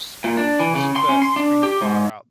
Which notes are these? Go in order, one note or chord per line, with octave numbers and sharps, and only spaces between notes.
A#2
D4
E3
C#3
C6
C#4
C6
D4
G4
G#2